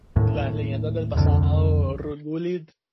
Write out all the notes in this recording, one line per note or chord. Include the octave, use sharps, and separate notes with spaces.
D#2 A2
C2 F2 D3